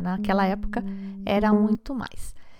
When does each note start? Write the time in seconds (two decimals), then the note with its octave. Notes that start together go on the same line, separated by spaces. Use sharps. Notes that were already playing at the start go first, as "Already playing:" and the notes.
0.18 G#3
0.78 G3
1.37 G#3
1.52 G#3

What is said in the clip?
Naquela época era muito mais.